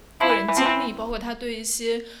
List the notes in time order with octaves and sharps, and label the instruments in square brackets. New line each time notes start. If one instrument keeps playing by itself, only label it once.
[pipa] F3 [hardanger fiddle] E4
[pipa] E3
E3
[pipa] F3 [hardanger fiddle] C4
[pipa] E3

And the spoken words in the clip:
个人经历，包括他对一些